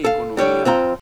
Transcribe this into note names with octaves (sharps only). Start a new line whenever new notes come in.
A4 F5
D3 G3 C#5 D5
F2 C4 F4 A#5